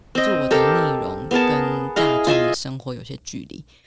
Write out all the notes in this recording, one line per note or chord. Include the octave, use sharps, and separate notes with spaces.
C4 D#5
G4 A4 A#4 F5
B3 G#4 A#4 A5
E4 G#4 D#5 F5
F4 D#5 E5 G#5